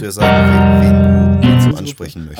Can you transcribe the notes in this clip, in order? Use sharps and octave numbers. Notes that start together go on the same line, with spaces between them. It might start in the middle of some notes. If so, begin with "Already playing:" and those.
C2 F2 G3 A#4 D#5 F#5
B2 B3 C4